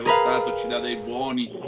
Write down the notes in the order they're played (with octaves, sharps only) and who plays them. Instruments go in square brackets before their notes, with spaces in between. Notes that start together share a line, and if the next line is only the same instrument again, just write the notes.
[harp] G#4 A#4 B4 F5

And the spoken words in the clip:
lo Stato, ci dà dei buoni,